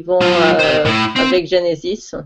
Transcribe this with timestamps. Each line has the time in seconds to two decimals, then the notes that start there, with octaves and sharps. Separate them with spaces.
0.21 F#3 F4
0.59 C5 E5
0.86 A2 E4
1.16 C4